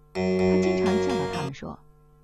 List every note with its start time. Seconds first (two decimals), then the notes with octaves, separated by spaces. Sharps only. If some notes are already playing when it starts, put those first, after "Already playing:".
0.15 F#2
0.39 F#2
0.63 F#2
0.86 A#3
1.10 A#3
1.33 F3